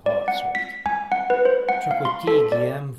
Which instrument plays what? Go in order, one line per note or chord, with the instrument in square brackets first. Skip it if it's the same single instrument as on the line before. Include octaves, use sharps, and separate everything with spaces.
[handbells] D5
F#5
B6
G#5
F#5
B4
C5
F#5
F5
C6
A4
D5